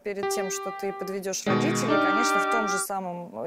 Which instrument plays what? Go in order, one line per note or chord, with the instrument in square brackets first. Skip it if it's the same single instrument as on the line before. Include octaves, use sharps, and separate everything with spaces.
[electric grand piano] G4
B2 D#3 G#3
[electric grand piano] D4 D#4 D5 [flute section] G4 D6 F6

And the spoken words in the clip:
перед тем, что ты подведешь родителей, конечно, в том же самом